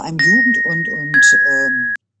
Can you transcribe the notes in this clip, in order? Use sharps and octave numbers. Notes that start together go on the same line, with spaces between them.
A#6
G#6